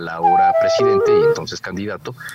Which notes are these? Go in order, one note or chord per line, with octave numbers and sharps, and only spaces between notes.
G#5
G5
E5
G4
A#4
G#4
A#4